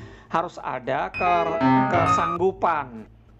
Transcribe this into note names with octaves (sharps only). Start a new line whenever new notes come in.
D#7
G#4
E4
C3
G#3
A1
D#6
D6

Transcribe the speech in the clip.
harus ada ke, kesanggupan.